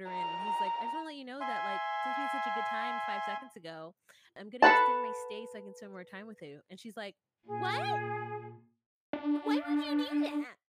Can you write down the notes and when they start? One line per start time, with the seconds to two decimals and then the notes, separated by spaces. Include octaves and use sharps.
0.10 A#5
1.41 E5 G#5 C6
4.62 A4 B4 F#5 A5
7.47 A#2 G#4
9.13 D4